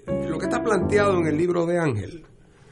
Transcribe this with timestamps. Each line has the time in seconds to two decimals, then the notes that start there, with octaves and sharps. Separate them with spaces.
0.07 C#2 C#3 G3 C#5
0.44 E4
0.81 G1 G2 D3 G3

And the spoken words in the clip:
lo que está planteado en el libro de Ángel